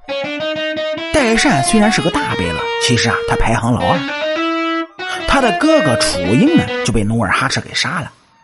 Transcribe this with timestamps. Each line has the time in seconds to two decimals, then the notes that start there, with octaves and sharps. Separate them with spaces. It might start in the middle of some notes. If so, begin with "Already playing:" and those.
0.09 C#4
0.24 D4
0.40 D#4
0.56 D#4
0.77 D#4
0.98 E4
1.19 F4
1.35 F#4
1.51 F4
1.66 F4
1.82 F#4
1.98 G#4
2.14 A4
2.30 A#4
2.44 B4
2.58 A#4
3.80 C4
3.94 C#4
4.08 D4
4.21 D#4
4.35 E4
4.99 F#4
5.20 E4
5.40 F4
5.62 D#4
6.13 C#4
6.25 D4
6.46 B3
6.67 B3